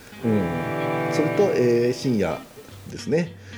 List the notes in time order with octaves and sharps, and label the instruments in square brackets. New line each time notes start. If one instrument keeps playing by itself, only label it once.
[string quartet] B2 D3 E3 G3 G4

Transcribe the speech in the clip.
うん、それと、えー、深夜ですね、